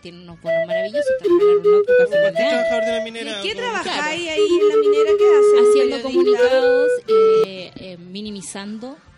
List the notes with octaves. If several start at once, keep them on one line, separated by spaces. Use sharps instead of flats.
E5
E5
D5
C5
G#4
F4
G#4
G#4
B4
D5
E5
G#4
F4
G#4
A4
G#4
A4
G#4
G#4
F4
G#4
B4
C5
B4
A4